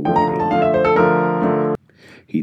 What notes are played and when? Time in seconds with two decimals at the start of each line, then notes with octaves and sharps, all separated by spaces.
0.05 D3 F3 A3 G5
0.16 A#5
0.28 A#5
0.39 A5
0.50 D3 F3 A3 F5
0.62 E5
0.74 C5
0.85 A4
0.95 D3 F3 A3 A#4
1.42 D3 F3 A3